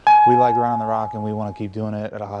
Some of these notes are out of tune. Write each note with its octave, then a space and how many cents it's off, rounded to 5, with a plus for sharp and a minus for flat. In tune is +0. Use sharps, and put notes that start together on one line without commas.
G#5 +25